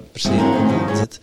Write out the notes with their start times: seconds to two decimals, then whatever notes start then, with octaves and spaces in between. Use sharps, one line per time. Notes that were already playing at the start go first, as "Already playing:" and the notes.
0.25 E2 G2 G#3 C4
0.38 F#3 G3 A#3 C4 D4 A#4
0.52 A2 D#3 E3 C4 C#4 D#4
0.69 B2 D#3 F3
0.88 G#2 G#4 C#5